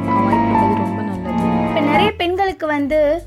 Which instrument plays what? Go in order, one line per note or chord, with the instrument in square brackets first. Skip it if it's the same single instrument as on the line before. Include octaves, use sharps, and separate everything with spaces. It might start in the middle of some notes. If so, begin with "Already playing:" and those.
Already playing: [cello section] G#2 F3 A#3 C#4 E4
[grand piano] B5
A#5
A5
[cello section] A2 F3 A#3 D#4 G#4
[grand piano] G#5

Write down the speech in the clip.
அவாய்ட் பண்ணுறது ரொம்ப நல்லது. இப்போ நிறைய பெண்களுக்கு வந்து